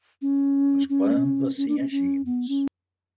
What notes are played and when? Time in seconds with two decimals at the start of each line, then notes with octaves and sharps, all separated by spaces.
0.22 C#4
0.90 C#4
1.57 C#4
1.68 D4
1.78 C#4
1.91 C#4
2.26 B3
2.49 C#4